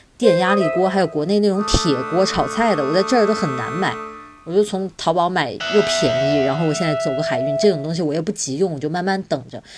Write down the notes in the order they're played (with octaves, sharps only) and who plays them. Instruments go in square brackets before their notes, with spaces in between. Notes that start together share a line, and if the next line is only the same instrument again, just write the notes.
[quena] C5
D#6
E5
[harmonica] A3 D4 D#6
[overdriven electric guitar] E5 F#5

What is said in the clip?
电压力锅，还有国内那种铁锅炒菜的，我在这儿都很难买。我就从淘宝买又便宜，然后我现在走个海运这种东西我也不急用，我就慢慢等着。